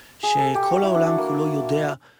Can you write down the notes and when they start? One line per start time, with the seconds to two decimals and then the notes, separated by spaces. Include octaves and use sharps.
0.23 G#4
0.39 A4
0.55 G4
0.71 F#4
0.83 E4
0.94 D4
1.07 D4
1.18 A#3